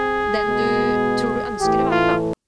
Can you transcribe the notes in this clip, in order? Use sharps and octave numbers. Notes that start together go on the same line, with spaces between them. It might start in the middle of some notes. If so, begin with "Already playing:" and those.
Already playing: C4 G#4
B2 G#3 B3
A2 E3 A3 G4
F4